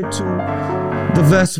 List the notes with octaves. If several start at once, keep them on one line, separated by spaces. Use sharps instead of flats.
G1 A#4
F2
F5
D3 E5
F#3
G1
F2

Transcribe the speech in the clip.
it to the verse